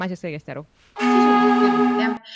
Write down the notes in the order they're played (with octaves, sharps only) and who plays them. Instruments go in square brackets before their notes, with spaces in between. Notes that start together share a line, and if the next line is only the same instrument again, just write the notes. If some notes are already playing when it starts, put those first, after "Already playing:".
[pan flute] B3 [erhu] G#4